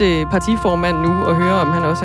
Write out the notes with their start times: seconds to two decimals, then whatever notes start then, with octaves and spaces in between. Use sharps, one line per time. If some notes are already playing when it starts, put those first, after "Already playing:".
Already playing: F4
0.66 F4
1.40 F4